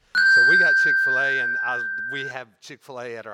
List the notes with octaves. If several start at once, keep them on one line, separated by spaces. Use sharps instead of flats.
F#6 G6